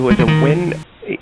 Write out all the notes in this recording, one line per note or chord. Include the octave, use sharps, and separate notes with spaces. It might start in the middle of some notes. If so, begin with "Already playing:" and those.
G#3
E3
D#3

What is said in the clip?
was a when